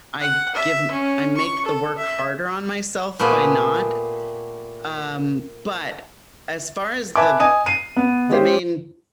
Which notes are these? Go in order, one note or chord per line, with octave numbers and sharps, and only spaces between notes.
F#5
E5
C#4
C#6
A4
E5
A#2 A3 B3 G4 G#4
B4 E5 G#5 A5 D6
D#5 G#5 D#6 D#7
C7 D#7
B3
G#3 C#4 G4 C5